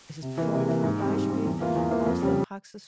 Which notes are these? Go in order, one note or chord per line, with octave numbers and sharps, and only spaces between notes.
C3
E3 A#3
C3
E3 A#3
G#2
G3 C4
G#2
G3 C4
E2
E3 A#3 F4
E2
E3 A#3 F4
F2
C#3 G3